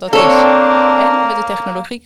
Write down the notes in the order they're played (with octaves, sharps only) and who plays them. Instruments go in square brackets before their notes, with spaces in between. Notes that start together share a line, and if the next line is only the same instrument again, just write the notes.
[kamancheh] A#3 [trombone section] C4 D4 [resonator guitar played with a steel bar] A4 C#5